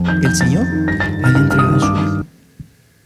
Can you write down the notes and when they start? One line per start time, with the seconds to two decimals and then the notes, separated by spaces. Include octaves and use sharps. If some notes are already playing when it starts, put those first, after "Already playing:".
Already playing: F2
0.08 D#3 G6
0.25 D#3 G6
0.41 F2 A6
0.56 F2
0.72 D#3
0.88 G2 A#6
1.00 A6
1.04 D#3
1.19 D#3 F6
1.35 G2 F6
1.51 G2 F6
1.59 D#6
1.67 D#3
1.82 G2 D6
1.98 D#3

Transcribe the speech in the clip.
el Señor, había entregado a su Hijo.